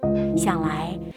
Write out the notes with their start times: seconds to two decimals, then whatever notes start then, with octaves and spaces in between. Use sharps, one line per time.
0.03 C#2 D#5
0.33 E3
0.64 E3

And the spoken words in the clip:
想来，